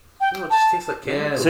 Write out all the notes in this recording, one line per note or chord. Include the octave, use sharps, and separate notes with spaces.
G5
A5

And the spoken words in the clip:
No, it just tastes like Yeah. So